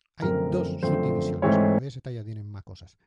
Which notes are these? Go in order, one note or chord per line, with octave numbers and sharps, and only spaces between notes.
F#2 D3 F3 A3 C4 A#4
F#2 D3 F3 A3 C4 C5
G#2 E3 A3 C4 C#5